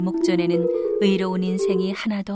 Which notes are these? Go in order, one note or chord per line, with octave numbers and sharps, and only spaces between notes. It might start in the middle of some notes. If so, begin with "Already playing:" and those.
Already playing: E4
E4
F4
B4
A#4
A4
G#4
A4
G4
F#4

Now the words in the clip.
목전에는 의로운 인생이 하나도